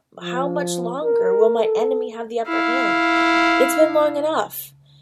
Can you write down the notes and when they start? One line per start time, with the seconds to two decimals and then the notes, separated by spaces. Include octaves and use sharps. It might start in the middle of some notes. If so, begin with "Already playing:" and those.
0.20 F3
1.03 A#4
1.63 A4
2.47 E4 F5